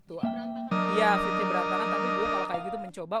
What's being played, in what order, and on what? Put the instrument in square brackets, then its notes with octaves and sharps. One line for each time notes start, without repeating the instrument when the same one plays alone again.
[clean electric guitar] A#3 E5 G5
[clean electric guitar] F#3 [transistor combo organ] D4 A#4 D#5
[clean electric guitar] F5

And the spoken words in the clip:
itu. Iya fitnya berantakan tapi gue kalau kayak gitu mencoba